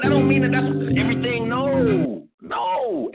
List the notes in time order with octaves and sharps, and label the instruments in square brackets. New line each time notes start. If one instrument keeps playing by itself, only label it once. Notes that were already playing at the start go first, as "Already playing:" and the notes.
[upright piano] G2 D3 G3 A#3 C#4
F2 C3 F3
F2 C3 E3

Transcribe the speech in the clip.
That don't mean that that's everything. No, no.